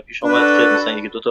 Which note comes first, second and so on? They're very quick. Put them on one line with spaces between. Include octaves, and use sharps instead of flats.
D4 B4 F#4 A4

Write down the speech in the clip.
پیش آمد که مثلا یکی دو تا